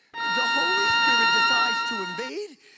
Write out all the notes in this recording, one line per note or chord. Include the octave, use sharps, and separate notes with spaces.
A#5 F6